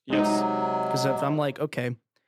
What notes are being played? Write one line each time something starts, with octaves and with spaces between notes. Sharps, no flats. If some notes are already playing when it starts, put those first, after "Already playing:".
C3 F#3 G#3 D#4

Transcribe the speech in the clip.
Yes. Because if I'm like, okay,